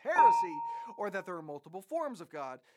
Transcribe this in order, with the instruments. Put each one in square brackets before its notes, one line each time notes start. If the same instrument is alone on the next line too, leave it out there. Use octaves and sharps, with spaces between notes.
[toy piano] A5 A#5